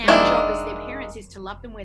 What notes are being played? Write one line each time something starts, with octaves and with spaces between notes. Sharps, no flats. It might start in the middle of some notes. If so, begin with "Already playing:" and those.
D#3 G#3 A#3 D4 E4